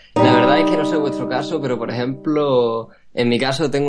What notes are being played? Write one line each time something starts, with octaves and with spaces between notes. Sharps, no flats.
G3 D#4